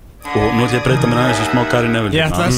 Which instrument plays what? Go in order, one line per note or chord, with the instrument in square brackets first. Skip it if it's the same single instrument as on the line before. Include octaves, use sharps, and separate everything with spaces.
[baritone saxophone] D3 [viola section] D5 [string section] D#6 G#6 A#6
[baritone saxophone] D#2 [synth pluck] C3 D#3
[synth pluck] C#5 G#5 A6 [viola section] E5 F#5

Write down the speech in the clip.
og nú ætlum ég að breyta mér aðeins í smá Gary Neville Ég ætla að